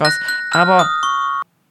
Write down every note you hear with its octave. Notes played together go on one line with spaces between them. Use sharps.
F#6 A#6
F#6
F6
D#6
C#6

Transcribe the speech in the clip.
was, aber